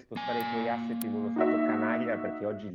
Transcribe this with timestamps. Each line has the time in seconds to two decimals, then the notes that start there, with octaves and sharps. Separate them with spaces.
0.16 A#3 G#5
1.36 D#4 F#4 E5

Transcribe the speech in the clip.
spostare i tuoi asset in uno stato canaglia, perché oggi il